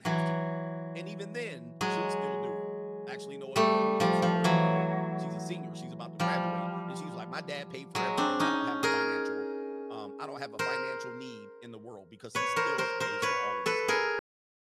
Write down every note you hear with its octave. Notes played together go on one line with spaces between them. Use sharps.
E3 F#3
F#3 G#3
G3 A3
F3 G3
F3
E3 F#3
F3 G3
F#3 G#3
C4 D4
C#4 D#4
G#4 A#4
A#4 C5
B4 C#5
A#4 C5
A#4 C5
A#4 C5
B4 C#5
A4 B4
G#4 A#4